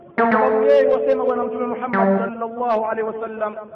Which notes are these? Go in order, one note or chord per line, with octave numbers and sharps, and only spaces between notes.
A#3
A3
G3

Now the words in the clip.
kwa sababu yeye wasema bwana mtume muhammad sallallahu alaihi wasallam